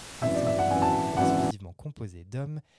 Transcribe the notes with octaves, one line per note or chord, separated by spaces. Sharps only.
G#1 F#2 E3 E5
D5
E5
F#5
G#1 F#2 E3 G#5
A5
G#1 F#2 E3 F#5